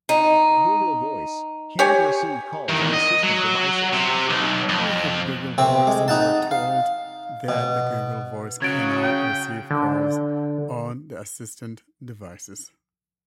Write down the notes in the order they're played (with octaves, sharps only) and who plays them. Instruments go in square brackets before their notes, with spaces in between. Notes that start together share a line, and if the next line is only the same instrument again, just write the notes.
[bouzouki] D#4
[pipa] G4 C#5 G#5
[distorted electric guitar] E2 D#3
D#5
F#3
C3
B1
F2
[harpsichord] C3 C4 C#6
G#3
D#4 F#5 A5
F5
B2
[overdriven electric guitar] C#3 [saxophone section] F#3 [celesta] G#6 A6 D7
[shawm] G5
[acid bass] D3